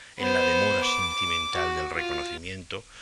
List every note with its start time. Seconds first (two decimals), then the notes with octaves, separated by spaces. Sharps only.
0.19 B3 C5
0.83 D6
1.53 F#4
1.94 F4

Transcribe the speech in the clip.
en la demora sentimental del reconocimiento,